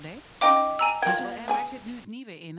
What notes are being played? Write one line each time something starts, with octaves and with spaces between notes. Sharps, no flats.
C#4 D#4 F4 D#5 G5 D6
G#5 A#5 E6
F4 A#4 G5 G#6
B3 G#4 G#5